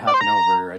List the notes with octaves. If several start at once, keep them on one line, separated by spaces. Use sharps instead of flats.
D5
C5
A#5